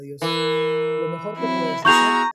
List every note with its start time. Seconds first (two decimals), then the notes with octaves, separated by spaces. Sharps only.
0.22 E3 A#4
1.38 F#3 C4 E4
1.85 B3 E4 F#4 G#4 A#5 C#6 G6 F7